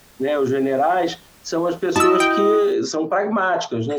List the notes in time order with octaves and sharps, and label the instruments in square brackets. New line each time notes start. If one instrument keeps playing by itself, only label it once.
[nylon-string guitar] E4 F#4 [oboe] D#5 [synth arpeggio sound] A5 E6
[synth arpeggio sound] G5